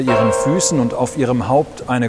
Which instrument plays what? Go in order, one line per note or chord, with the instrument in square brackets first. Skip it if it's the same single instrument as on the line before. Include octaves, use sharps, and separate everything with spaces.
[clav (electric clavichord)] A#4 C5 C#5 E5 G5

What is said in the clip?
ihren Füßen und auf ihrem Haupt eine